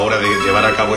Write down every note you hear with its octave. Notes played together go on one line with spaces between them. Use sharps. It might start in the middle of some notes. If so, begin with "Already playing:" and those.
C#6
G#6
E6